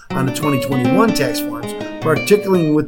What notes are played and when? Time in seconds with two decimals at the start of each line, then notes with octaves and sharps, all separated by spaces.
0.10 F#3
0.28 D4
0.42 C#5
0.72 B3
0.84 C4
1.08 D4
1.63 G#3
1.80 D#4
2.02 B2
2.16 D5
2.54 D#5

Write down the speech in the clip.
on the 2021 tax forms, particularly with